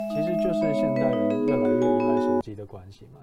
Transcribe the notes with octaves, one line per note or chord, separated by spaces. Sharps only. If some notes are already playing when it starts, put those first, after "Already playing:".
Already playing: G#3 E5
D#4
E5
G#3
E5
D#4
B3 C#5
B3
B3 B4
D#4
B3 G#4
B3 C#5
F#4
F#4 G#5
B3
F#4